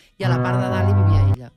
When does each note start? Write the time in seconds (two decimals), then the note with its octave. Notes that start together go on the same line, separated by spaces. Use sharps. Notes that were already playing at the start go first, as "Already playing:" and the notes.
0.22 B2
0.68 G2